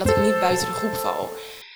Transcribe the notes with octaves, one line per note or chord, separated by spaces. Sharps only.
A4 C5